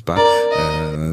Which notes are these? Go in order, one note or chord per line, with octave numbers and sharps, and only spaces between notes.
A#4 D5 A#5
D#5